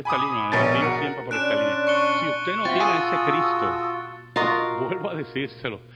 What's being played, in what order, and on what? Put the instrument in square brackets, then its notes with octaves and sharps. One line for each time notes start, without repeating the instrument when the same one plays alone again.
[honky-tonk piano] G#5 B5 D6 D#6
A#1 B2 G#4 A#4 C#5 A6
F#4 A#4 C#7
[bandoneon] C#4 D4 [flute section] D5 C6 [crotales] F#6 D7 E7
[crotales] C#6 C#7 G7
[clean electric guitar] C4 [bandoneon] F4 F#4 [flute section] E5 [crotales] A6
[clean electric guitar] G#4 [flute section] A5 D#6 E6
[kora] F4 F#4 A#4 D#5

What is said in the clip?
esta línea, me desvío siempre por esta línea. Si usted no tiene a ese Cristo, vuelvo a decírselo,